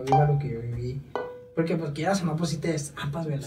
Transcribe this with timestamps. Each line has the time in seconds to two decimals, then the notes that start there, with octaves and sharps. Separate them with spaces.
0.12 G5
1.15 B4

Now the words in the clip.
viva lo que yo viví. Porque pues quieras o no, pues sí te destrampas, ¿verdad?